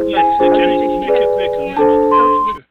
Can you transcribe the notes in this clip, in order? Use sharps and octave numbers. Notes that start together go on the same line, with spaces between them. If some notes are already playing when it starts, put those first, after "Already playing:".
Already playing: E4 G#4 C5
G#5
D4 F4 G#4 C5
G#4 B4 D5
D4 A4 C5 A5
C6